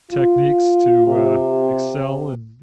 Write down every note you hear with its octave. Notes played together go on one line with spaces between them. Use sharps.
F4
C3